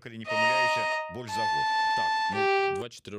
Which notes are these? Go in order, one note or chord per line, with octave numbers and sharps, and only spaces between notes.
D#5 A#5
A5
G4